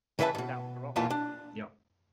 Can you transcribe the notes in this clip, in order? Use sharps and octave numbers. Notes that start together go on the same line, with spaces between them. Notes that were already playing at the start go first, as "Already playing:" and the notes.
C#3 E3 B4 E5 A5
G2 B2
B1 E2 A#2 E3 F4 A5
D4